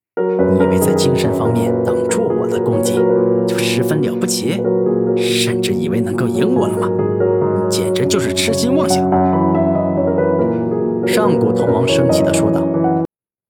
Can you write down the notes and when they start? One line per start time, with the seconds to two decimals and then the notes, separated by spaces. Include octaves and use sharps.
0.17 F#3 A#4
0.39 F#2 B4
0.59 F#2 A#4
0.81 D#3 G#4
0.89 A#4
0.96 G#4
1.02 F#3
1.23 F#2
1.45 A#2 A#4
1.66 F#3 B4
1.88 A#2 B4
2.09 F#3 A#4
2.30 A#2 G#4
2.51 F#3 A#4
2.73 A#2 C#5
2.85 B4
2.94 F#3 A#4
3.10 B4
3.15 A#2
3.37 F#3
3.58 A#2
3.79 F#3
4.00 A#2
4.22 F#3
4.43 A#2
4.59 B4
4.64 F#3 A#4
4.86 A#2 G#4
5.07 F#3 A#4
5.29 A#2
5.50 F#3
5.71 A#2
5.92 F#3
6.13 A#2
6.35 F#3
6.56 G#2 G#5
6.77 F#3 A#4
6.99 G#2 G#4
7.20 F#3 A#4
7.42 G#2
7.63 F#3
7.84 F#3 C#5
8.05 F#2
8.27 F#2
8.47 C#3 C#5
8.69 F#3
8.90 F#2 F#5
9.12 F#2 F#5
9.33 E3 B5
9.54 F#2 E5
9.75 E3 D#5
9.97 F#2 C#5
10.07 A#4
10.18 E3 B4
10.39 A#2 A#4
10.61 F#3
10.71 G#4
10.82 A#2
11.03 F#3 A#4
11.13 B4
11.23 A#2 A#4
11.33 B4
11.43 F#3 A#4
11.60 B4
11.67 F#2 A#4
11.89 E3 C#5
12.09 F#2 D#5
12.31 E3
12.52 F#2
12.74 E3
12.84 F#5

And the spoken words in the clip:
你以为在精神方面挡住我的攻击就十分了不起，甚至以为能够赢我了吗？你简直就是痴心妄想！上古铜王生气的说道